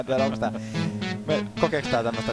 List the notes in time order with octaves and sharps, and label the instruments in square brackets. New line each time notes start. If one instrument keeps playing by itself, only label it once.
[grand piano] A2 [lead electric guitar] A3
[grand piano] A2
[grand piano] G#2 [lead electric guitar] E3
[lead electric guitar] F#3
G#3
A3
B3
A3